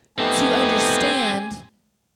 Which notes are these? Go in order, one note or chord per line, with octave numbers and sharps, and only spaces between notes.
A3 B3 C4 D#4 G4 A4 G#5